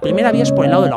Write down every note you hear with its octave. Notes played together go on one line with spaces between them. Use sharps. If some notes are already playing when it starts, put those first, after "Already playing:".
C5
G#3 C#5
D#5
C#3
C#5
C4
F5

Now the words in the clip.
primera vía es por el lado de la